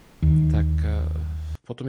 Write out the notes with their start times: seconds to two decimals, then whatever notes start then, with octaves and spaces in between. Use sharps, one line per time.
0.22 D#2